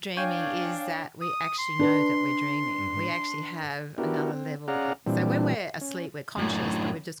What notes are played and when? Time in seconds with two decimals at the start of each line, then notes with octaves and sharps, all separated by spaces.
0.17 D4 C#5 F5 G5 G#5
1.21 D#6
1.58 C6
1.79 D4 B4
3.98 B3 D4 E4 F#4 G4 A#4
4.33 C4
4.68 C#4 G#4 D5 F5 F#5 A#5
5.07 A#2 E3 G3 C4 D4
5.81 C#4
6.38 F#2 A2